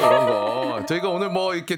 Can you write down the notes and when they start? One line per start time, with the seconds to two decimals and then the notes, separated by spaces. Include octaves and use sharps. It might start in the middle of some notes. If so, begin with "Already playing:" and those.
0.01 D#5 E5 A5 A#5 D6 D#6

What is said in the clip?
이런 거. 저희가 오늘 뭐 이렇게